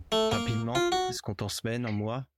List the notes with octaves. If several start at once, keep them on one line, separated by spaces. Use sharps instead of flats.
A3
A#3
F4
F#4